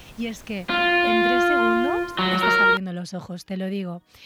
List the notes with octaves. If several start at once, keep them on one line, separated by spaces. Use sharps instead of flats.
F4
F#3
A#4